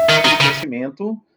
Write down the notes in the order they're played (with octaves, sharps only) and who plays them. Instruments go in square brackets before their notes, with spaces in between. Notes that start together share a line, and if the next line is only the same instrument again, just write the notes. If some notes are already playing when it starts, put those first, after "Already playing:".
Already playing: [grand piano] E5
[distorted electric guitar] D#3
D#3
C#3